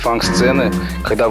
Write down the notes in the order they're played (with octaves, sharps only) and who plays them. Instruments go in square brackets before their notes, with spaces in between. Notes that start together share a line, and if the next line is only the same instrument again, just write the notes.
[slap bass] F#2 F3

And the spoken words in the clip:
Funk сцены, когда